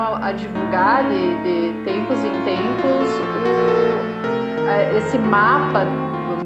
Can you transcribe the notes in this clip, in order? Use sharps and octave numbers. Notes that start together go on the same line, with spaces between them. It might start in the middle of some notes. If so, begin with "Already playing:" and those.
Already playing: C#2 A3
A3
A2 D#4
C#4
A2
C#4
A3 D#4
A3
A2 F4
C#4
A2
F4
A#1 F#4
F4
A#2
A4
F3 A4
F#4
A#1
A4
A3 A4
C3 A#4
D#3 A#4
C5
F2
D#2 F#4
F#4
D#3
C4
A3 C4
F4